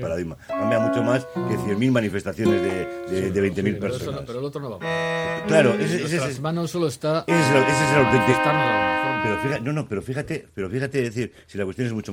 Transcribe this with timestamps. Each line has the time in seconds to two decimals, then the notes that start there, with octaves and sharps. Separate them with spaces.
0.49 C#4 E5 G#5 C#6
0.80 C#4 B4
1.35 B2 F#3 F4
2.45 F4 C#5
4.82 E3 D#5
5.44 G#3 G4
7.30 C4 D#4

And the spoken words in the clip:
el paradigma. Cambia mucho más que 100.000 manifestaciones de, de, Sí, de pero- 20.000 sí, pero eso personas. no- pero el otro no va a pasar. Claro, En ese, nuestras ese- manos solo está ese es el, ese es el auténtico. manifestarnos de alguna forma. Pero fíjate, no, no, pero fíjate, pero fíjate, es decir, si la cuestión es mucho